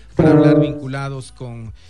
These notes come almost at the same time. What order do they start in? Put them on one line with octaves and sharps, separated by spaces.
F3 D#3 D3